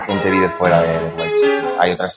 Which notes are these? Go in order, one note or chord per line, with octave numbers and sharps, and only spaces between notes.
G#2 G3 A#4
E4
D#3 G#3
G#4
C#4 G4 G#4
B3